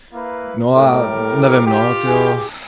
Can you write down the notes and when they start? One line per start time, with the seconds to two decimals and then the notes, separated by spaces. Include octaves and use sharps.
0.13 A#3 E4 B4
0.75 A2 G3 A#4 D6
1.66 F4 G4
2.05 E4 G#4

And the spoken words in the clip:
No a nevím, no, tyjo,